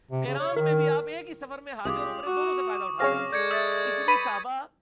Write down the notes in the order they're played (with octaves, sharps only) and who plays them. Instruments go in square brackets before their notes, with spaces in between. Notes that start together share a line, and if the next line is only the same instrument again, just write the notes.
[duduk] C3
C#3
C#5
[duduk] D#3 [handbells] A#4
[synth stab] C2 [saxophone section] G#3 F4 G4 [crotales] D6 D#6
[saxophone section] F#4 [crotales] C#6
[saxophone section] C#3 F#3 F5 [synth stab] C4 G#4 C#5 [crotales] C#6 A#6
[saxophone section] G#3 A4 D5 [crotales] G6 G#6 C#7
[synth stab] E5 [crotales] D#6 G6 A6
[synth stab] B4 B5 D#7